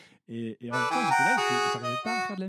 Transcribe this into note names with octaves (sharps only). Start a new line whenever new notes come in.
A4 B4 D5
E3 G5 G#5
F#5 G5 A#5
F#4 G#4
D#5
F#4